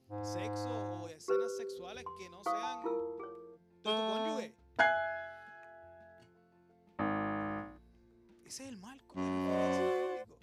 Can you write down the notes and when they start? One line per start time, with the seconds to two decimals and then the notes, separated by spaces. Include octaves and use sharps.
0.09 G#2
1.28 G4 B4 C5
2.06 C6
2.46 E4 G#4 C5 F5 C#6 D#6
2.63 A5
2.84 E4 F4 A#4 E6
3.20 G#4 C#5
3.86 A3
4.79 E5 G#5 F#6 G#6 C7
6.99 G#1
9.16 F#2
9.46 C5 D5 D#5 F#5
9.76 F#4